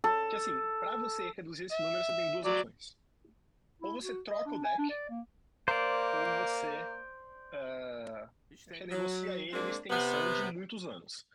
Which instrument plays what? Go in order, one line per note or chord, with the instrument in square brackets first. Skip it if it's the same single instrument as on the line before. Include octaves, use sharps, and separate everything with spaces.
[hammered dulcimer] A4
[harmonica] E5
F#3 D5
[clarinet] E4
F#4
D#5
D4
G#5
D4
D5
A#3
[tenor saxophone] A#3 [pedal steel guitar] C5 D5
[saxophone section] F#3
G#3 A#3 C4 D4
C3 B3